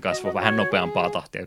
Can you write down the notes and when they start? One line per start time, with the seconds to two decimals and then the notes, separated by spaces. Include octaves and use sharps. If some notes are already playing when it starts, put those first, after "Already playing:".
0.09 F#4 D#5
0.24 D#5
0.39 C#5
0.70 G#4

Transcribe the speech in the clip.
kasvoi vähän nopeampaa tahtia